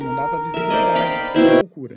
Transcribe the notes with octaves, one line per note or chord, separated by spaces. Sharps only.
A#4
A#4 E5
C5 D5 D#5
D5 F5 G5 B5
B2 C4 E4 C5